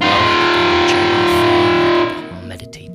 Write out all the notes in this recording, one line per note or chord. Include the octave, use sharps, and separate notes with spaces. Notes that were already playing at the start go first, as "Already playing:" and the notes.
D#4 F4